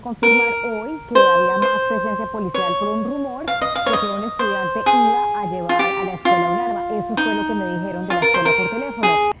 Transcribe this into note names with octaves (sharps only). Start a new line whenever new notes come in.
A#4
C5
C5
C#5
F5
D#5
F5
C#5
D#5
C5
G#4
F4
G4
F4
D#4
F4
A#4
C5
A#4
G#4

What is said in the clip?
confirmar hoy que había más presencia policial por un rumor de que un estudiante iba a llevar a la escuela un arma. Eso fue lo que me dijeron de la escuela por teléfono.